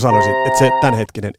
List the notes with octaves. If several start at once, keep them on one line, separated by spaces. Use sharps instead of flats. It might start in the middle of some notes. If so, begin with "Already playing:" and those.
C3 A#5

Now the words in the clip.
sanoisin, että se tämänhetkinen